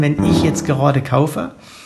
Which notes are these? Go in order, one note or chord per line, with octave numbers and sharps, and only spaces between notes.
E2 G2 E3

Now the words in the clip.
wenn ich jetzt gerade kaufe